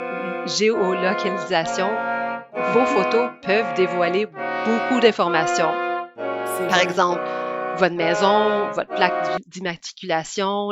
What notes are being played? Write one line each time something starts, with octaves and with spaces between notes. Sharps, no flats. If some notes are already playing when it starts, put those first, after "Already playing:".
Already playing: F3 B3 F4
F3 G#3 B3 F4
C#3 F3 A#3
D#3 G#3 B3 F4
C#3 F3 A#3 C#4
C#3 F3 A#3 D#4 F#4
F3 B3 F4
A#2 G#3 C#4 F#4
D#3 F#3 B3 F#4
C#3 F3 G#3
F3 A#3 D#4 F#4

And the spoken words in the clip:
géolocalisation, vos Mmh photos peuvent dévoiler beaucoup d'informations. Par exemple, votre maison, votre plaque d'immatriculation,